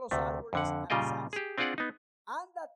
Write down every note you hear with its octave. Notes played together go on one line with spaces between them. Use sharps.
D2 C3 A3
F2 D3 F#5
A#2 C#3 G3 F4 D#5 G5
G4 G#4
C4 D4 F4 G#4 D5 F#5
B3 D#4